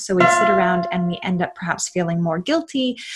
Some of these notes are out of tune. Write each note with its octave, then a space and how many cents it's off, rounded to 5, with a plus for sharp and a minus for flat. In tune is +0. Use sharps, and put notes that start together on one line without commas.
F4 +15 F5 -45